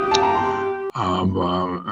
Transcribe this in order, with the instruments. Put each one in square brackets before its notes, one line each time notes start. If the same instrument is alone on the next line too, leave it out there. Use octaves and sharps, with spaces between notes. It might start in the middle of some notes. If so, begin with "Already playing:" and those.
Already playing: [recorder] G4 [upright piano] D#6 F#6
[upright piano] A5
A#5
C6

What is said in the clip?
of uh,